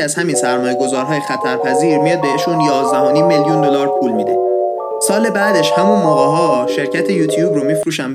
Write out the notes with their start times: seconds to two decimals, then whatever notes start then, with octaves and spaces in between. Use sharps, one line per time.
0.16 F#4
0.32 B4 D5 F#5
0.48 F#4
0.64 B4 D5 F#5
0.79 C5
0.95 E5 G#5 C6
1.11 C5
1.27 E5 G#5 C6
1.42 A#4
1.59 C#5 F#5 A#5
1.74 A#4
1.90 C#5 F#5 A#5
2.06 C5
2.22 F5 A#5 C#6
2.37 C5
2.53 F5 A#5 C#6
2.70 A4
2.85 D5 G5 A#5 D6
3.01 A4
3.17 D5 G5 A#5 D6
3.33 G#4
3.49 C#5 F#5 A#5
3.64 G#4
3.80 C#5 F#5 A#5
3.96 F#4
4.12 B4 D5 F5
4.27 F#4
4.44 B4 D5 F5
4.60 A4
4.75 C#5 E5 A5 D6
4.91 A4
5.06 C#5 E5 A5 D6
5.22 B4
5.38 D5 F5 A5 C#6
5.54 B4
5.70 D5 F5 A5 C#6
5.87 B4
6.02 D#5 G#5 C6
6.17 B4
6.34 D#5 G#5 C6
6.50 D4
6.65 G4 B4
6.81 D4
6.97 G4 B4
7.13 G#4
7.29 C5 D#5
7.44 G#4
7.60 C5 D#5